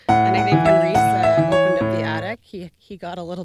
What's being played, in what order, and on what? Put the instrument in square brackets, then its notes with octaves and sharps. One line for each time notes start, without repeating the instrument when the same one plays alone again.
[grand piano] A2 F#5
F#5
E3
E5
A2 F#5
E5
E3
C#5
A2